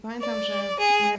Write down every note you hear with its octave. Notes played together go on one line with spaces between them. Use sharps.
D5
G#4